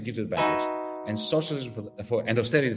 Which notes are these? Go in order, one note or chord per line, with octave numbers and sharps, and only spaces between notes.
D#4 F#4 B4 E5 G#5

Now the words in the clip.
give to the bankers, and socialism for, the, for and austerity